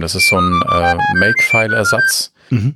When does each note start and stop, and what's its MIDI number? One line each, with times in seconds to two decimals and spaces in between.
0.19 0.32 98
0.36 0.50 87
0.51 0.62 86
0.67 0.78 86
0.82 0.92 79
0.98 1.12 80
1.15 1.33 91
1.36 1.46 96
1.50 1.62 98
1.68 1.79 90
1.84 1.92 89
1.97 2.09 91